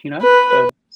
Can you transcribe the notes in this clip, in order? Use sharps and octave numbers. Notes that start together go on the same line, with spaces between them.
B4